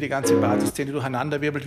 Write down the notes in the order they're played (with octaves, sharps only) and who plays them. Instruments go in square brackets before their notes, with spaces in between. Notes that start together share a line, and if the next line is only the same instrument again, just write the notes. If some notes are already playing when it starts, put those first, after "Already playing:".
[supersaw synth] G#2 [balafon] C#4 F4 A#4 C#5
[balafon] C#4 F4